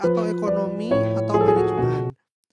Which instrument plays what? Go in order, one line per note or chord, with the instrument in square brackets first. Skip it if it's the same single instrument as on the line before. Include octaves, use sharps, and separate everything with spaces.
[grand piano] F3 B4
F3 D5
A2 C#5
F3 G#4
A4
G#4
F#4
B2 F#4